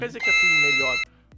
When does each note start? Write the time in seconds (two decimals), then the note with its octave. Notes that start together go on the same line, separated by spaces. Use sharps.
0.22 E6 C7